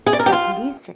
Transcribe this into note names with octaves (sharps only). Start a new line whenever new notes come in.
G#4
D5
A#4
G4
F4